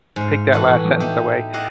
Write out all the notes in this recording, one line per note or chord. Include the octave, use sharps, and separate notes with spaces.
G#2 F5
A2 E3 B3 F#4 A4 F#5
D#4 E4 G4
E4 G4 D#5 F5 F#5